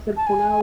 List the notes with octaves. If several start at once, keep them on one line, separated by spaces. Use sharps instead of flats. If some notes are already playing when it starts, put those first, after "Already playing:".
A5
G#5